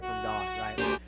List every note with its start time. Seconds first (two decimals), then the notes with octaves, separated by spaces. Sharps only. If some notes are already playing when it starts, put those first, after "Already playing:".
0.01 F#4
0.78 D2 G4 C5 G#5